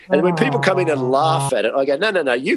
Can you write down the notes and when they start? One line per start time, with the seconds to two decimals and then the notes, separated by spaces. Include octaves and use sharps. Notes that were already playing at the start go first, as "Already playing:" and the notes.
0.10 F#3
0.22 F3
0.37 D#3
0.50 C#3
0.71 C#3
0.93 C3
1.14 C#3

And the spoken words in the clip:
And when people come in and laugh at it, I go, no, no, no, you